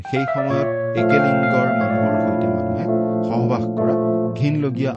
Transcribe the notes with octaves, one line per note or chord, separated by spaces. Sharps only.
G5
F5
E5
D5
A#2 C#5
F3 A3 F5
F5
G5
A#2 F5
E5
C#5
F3 A3 D5
D4
E4
A#2
F3 A3
A#2
F3 A3
A#2
F3 A#3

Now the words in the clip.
সেই সময়ত একেলিংগৰ মানুহৰ সৈতে মানুহে সহবাস কৰা ঘীনলগীয়া